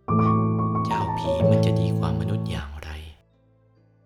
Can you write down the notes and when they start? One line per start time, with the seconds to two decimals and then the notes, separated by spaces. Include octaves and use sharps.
0.08 A2 E3 A3 D6
0.19 D6
0.26 C#6
0.59 C#6
0.75 C#6
0.90 A#5
1.01 A#5
1.08 A5
1.24 C#5
1.40 A2 E3 A3 C#5